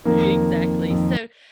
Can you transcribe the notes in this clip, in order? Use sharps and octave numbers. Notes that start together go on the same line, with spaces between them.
F2 D#3 A#3
F2 D#3